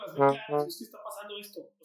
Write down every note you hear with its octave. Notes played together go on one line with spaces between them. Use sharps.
C#3
D3